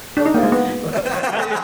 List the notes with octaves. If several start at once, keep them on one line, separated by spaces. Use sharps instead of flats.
D4
D#4
A#3
G#3
B3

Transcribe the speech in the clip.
domestik.